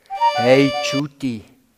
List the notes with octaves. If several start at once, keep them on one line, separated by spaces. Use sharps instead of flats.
G5
D5 A#5
F#5
G5
F#5